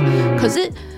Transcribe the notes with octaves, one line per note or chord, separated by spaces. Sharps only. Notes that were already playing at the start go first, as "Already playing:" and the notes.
Already playing: D3 F3 C#4 E4 G4